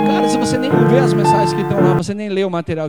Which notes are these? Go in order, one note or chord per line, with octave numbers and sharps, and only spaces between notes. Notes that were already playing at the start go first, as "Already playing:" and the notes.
Already playing: D#3 G#3 G#5
D3 F3 A3
A5
D3 F3 A3